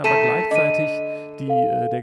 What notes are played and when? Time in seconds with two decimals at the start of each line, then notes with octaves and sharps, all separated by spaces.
0.04 D#3 A3 A4 B6 D#7 E7
0.51 D3 D#5 D#7
1.48 A4 F5